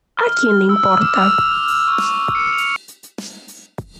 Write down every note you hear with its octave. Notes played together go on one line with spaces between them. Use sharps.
F6
E6
D6
F7
F6
C#6
C#7
F7